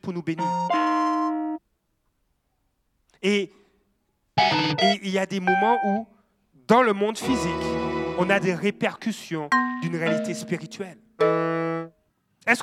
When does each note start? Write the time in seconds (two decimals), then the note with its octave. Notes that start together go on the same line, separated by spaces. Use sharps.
0.39 F3 A#5
0.70 D#4 F5 C6
4.38 G3 F#4 E5 F#5 G#5
4.51 D3 D#4 B4 A5 A#5
4.79 A#4 E5 F5
5.47 G5
7.23 D#2 E3 F#4 B4
9.52 B3 C6 A#6
10.06 A3 A#4 D#5
11.21 E3 A4 D#5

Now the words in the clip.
pour nous bénir. Et, et il y a des moments où, dans le monde physique, on a des répercussions d'une réalité spirituelle. Est-ce